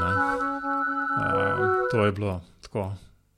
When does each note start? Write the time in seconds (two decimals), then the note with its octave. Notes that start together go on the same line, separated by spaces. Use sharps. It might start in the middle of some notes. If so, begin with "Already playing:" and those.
Already playing: B4 E6 F#6
0.13 C#4
0.37 C#4 E6 F#6
0.60 C#4
0.84 C#4
1.07 C#4
1.31 B4
1.54 F#4
1.78 B4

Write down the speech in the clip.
Uh, to je bilo tako